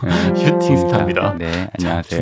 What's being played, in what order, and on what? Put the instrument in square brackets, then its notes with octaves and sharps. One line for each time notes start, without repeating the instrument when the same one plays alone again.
[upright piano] G#3
[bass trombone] F3 [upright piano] G3
[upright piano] D4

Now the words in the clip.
네, shooting star입니다. 네, 안녕하세요.